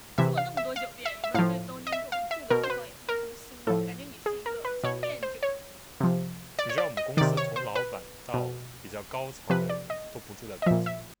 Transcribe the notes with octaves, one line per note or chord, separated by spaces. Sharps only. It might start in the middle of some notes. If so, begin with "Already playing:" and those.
C3 E3 E5
F5
E5
F5
E5
E5
A2 F3 F5
D#5
E5
F5
E5
B2 A#4
C5
B4
A#4
A2 F3 A4
G#4
A#4
B4
B2 C#5
D5
C5
C#5
C3 F3
D5
C#5
D5
D#5
C3 D#3 D5
C#5
C5
B4
B2
C3 F3 B4
D5
D#5
D#5
A#2 F3 E5
E5